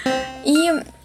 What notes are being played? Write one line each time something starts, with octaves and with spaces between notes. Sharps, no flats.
C4
F6